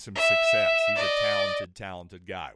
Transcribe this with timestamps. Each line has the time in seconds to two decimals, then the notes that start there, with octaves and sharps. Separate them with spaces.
0.15 E5
0.96 D5 D#5